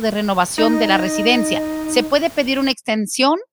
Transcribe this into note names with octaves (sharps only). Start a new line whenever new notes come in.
D#4 D#5